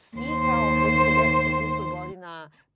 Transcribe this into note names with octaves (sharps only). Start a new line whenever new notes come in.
D#2 C5